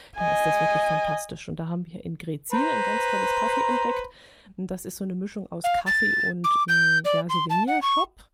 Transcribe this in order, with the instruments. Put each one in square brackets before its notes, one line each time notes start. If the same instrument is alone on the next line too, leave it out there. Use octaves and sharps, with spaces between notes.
[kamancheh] D#5 G#5
[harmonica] B4 C5 A#5
[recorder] F5
A6
D6
G6
D5
C6
A5
F#5
C#6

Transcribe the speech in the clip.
dann ist das wirklich fantastisch. Und da haben wir in Grezil ein ganz tolles Kaffee entdeckt. Das ist so eine Mischung aus Kaffee und mm, ja, Souvenirshop.